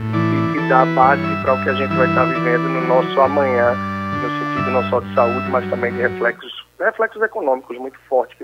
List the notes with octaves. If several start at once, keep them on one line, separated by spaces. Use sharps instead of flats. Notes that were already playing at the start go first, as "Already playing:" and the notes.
Already playing: A2
E3 D5
D5
E3 A4
B4
G2 C#5
E5
G2 E5
E5
E3 E5
E3 D5
F#3
G2
G2
D3
G2 E5
G2
E5
F#3
F#3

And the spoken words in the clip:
e que dá base para o que a gente vai estar vivendo no nosso amanhã, no sentido não só de saúde, mas também de reflexos, reflexos econômicos muito fortes que